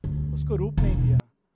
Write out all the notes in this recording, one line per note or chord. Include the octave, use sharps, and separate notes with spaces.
D2
E1